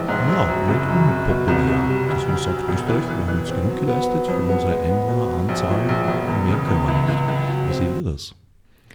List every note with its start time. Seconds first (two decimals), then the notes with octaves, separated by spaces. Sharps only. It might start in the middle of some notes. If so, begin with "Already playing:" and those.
Already playing: A#1 E3 G#3
0.08 G#2
0.28 A#1
0.48 F#2
0.68 F#1
0.88 F#2
1.08 F#1
1.28 B2
1.48 C2
1.68 C2
1.88 G3
2.09 D2
2.28 D2
2.48 F#3
2.68 E1
2.88 E3
3.09 E3
3.28 E3
3.48 C4
3.69 F#3
3.88 B3
4.08 F#3
4.28 F2
4.49 B3
4.68 G#3
4.88 B3
5.08 B2
5.28 F#3
5.49 A#1
5.68 A#2
5.89 A#1
6.08 E1
6.28 E2
6.48 C#3
6.68 E2
6.88 C#2
7.08 C#2
7.28 C#2
7.49 F#3
7.68 C4